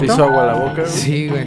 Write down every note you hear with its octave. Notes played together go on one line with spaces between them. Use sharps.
G5
A5
F#6
F5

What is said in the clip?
te hizo agua la boca, güey. Sí, güey.